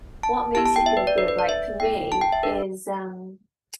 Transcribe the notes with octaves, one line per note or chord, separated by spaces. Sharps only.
A5
B3 E4 G4 A5
A5
G5
E5
B4
D5
D4 A4 B4
B4
D5
E5
B3 E4 A4 G5
A5
G5
E5
D4 A4 B4